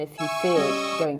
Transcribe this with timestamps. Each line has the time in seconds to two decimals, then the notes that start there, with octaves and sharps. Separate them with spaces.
0.18 E5 G#5 C#6 E6
0.55 G3 C#4 G4 D#5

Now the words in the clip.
if he feared going